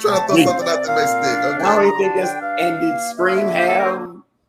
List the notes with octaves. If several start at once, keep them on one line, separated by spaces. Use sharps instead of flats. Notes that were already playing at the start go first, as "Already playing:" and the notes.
Already playing: A3
C3 A5
E5
F5
C4 C5
D5
A#2 F5
D4
G5
D3 A5
A5
A#5
D4 A5
G5
G2 F5
A#3
D3 E5
F5
E5
A#3 G4
A4
A#4
C5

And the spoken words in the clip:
trying to throw something out that may stick. Okay. I don't even think that's and did Scream have